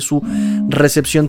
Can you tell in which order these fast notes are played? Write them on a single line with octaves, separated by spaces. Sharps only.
A3 C#4 G#3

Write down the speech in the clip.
su recepción